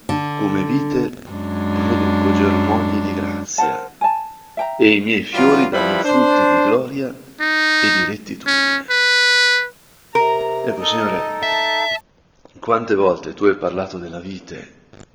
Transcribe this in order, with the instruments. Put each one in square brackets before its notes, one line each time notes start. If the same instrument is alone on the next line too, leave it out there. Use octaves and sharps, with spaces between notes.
[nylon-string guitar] D3
[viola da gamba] F#2 G#3 D4
[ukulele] A#4 C5 F#5 A5
G#5 A5
E5 G5 A#5
[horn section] E3 F#3 G3 F4
F3 G3 E4 B4 B5
D4 C5
[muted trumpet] D#4
C#4
B4
[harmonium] C3 [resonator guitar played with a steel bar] A#4 [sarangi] A#5
[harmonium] D#4 A4 [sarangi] D#5
[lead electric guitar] E5 [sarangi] A5